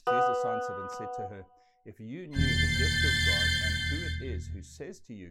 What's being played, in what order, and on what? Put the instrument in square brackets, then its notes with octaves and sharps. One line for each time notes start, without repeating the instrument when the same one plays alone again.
[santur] B3
[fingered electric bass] E1 D#2 [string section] G6 A6 C7